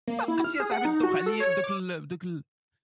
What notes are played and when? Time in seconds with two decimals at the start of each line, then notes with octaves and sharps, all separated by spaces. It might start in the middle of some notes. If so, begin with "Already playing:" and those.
0.07 A#3
0.28 E4
0.44 F6
0.60 G#4
0.71 F#5
0.85 D#4
1.03 F#4
1.26 A4
1.40 C#5
1.64 D6